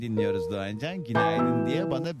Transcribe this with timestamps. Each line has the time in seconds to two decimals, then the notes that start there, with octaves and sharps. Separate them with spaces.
0.17 A#4
1.15 E3 G#5 D6 G6
1.36 B2 E6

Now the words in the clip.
dinliyoruz Doğancan. Günaydın diye bana